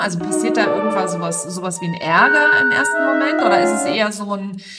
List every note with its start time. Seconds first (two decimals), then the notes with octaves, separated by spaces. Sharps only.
0.20 D#4 F#4
0.63 A4 D5
1.78 A#5
2.18 G#4 F#6 G6
2.71 A#5
2.93 D#4 E5
3.39 C#4 F4 F#5 F6
3.81 A#2 D4